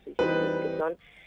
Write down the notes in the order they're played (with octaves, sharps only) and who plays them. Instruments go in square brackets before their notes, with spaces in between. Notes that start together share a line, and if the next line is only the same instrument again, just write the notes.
[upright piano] E3 G3 C4 D#4 [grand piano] B4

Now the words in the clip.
suicidios, que son